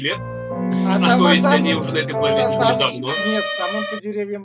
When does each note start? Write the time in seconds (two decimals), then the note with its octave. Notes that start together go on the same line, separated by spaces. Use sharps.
0.11 A#1 C5
0.51 C#3 F#3 B3
1.68 A2 C3
2.13 G2 A3
3.07 D5 D#5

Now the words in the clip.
лет. А, а там, то есть там, они уже на этой планете там, были давно. Нет, там им по деревьям